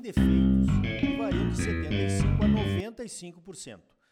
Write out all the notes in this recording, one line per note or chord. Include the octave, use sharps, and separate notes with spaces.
C2
G1
A2
C#4
A#1
E2
G2
F#1
C#2
G2